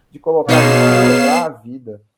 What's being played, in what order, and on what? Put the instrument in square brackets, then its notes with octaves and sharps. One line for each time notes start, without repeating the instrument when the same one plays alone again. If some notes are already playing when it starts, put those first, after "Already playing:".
[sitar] G#2 D#4 [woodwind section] B2 [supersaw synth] B3 C7 E7 [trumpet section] C#5 F5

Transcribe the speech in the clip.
De colocar, de celebrar a vida,